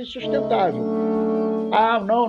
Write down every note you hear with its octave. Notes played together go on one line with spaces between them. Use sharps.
C#2 A3 D#4 A4
F#3 A3 C#4 D4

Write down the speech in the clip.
insustentável. Ah, não,